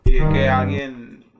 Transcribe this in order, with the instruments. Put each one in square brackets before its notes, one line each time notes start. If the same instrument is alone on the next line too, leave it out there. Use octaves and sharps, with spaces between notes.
[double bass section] G2 D#3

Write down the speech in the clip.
Y que alguien,